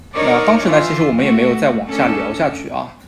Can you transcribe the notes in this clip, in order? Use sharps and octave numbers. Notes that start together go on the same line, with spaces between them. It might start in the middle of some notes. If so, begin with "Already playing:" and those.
D4 D#4 A#4 C#5 D5
E3 D4 F4
A3 F#4
A3 C#4 D4 A4